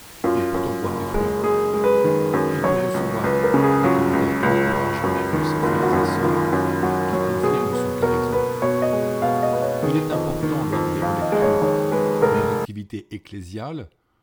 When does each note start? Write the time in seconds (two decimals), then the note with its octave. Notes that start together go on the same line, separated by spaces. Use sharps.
0.24 F#2 F4
0.54 F#2
0.84 F#1
1.14 G#3
1.44 G#3 G#4
1.74 G#3
1.84 B4
2.04 D#3
2.33 F#2
2.64 F#3 C#5
2.94 C#2
3.24 C#2 B4
3.44 A#4
3.54 C#3
3.63 G#4
3.84 F#3 F4
4.13 C#2
4.43 C#2 F4
4.73 C#2
5.03 F#2
5.33 D#3
5.63 F#1 F4
5.83 F#4
5.93 F#2
6.04 F#4
6.23 D#3 F4
6.53 F#2
6.83 F#3 F#4
7.13 F#3
7.42 B2 G#4
7.73 B3
8.02 B2 A#4
8.33 B3 B4
8.62 B2 C#5
8.82 D#5
8.93 G#3
9.22 B2 F5
9.43 D#5
9.53 B3
9.62 C#5
9.83 D#3 G#4
10.12 F2 D#5
10.43 D#3
10.72 F2
11.02 F2 F5
11.22 D#5
11.32 G#3 D#5
11.42 C#5
11.62 D#3 C#5
11.92 G#3 B4
12.21 F1 A#4